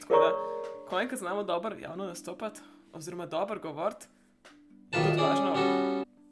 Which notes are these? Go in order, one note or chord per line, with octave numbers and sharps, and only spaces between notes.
G#4 A#4 C#5 D5 A#5 C#6
B1 A2 D#3 F4 B4 A5
C#4 G#4 D5 D#6
G3 B3 C#4 F#4 A4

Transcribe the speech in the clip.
Tako da, ko enkrat znamo dobro javno nastopati, oziroma dobro govoriti, je tudi važno,